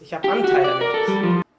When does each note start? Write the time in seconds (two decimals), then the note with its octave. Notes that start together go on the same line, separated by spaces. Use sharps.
0.24 G4
0.44 F#4
0.64 D5
0.81 A#4
0.94 A4
1.08 G3
1.23 F3